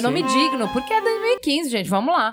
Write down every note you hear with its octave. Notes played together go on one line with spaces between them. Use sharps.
C4 C5
G#5
G4